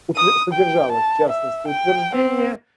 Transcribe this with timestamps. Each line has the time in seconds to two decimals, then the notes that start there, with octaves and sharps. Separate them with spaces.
0.16 D#6
0.53 G5
0.92 A5
1.29 E5
1.67 G5
2.15 C4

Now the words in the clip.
утвер... содержалось в частности утверждение,